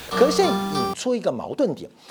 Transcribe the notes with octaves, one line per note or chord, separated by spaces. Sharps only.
F#2 D4
G3 F4
G4